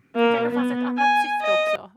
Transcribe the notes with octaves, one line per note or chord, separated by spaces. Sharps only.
A#3
B3
G#5
D#5